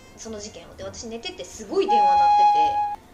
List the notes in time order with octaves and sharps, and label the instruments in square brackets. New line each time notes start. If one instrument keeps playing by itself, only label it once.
[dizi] G#5